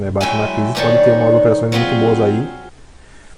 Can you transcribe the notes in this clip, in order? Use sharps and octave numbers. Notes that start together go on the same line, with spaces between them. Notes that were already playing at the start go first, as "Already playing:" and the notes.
A2 F#3 G#3 E4 G5 G#5
D2 G2 D#3 D#4 C#5 D5
F#3 C4 F4 G4 G#4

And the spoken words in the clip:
Né? Bate uma crise pode ter umas operações muito boas aí